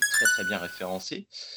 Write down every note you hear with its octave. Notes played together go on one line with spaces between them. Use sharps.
G#6
A6
F#6